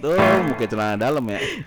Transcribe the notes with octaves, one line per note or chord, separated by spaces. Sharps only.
A2 E3 A3 C#4 F4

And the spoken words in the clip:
Oh, muka celana dalam ya.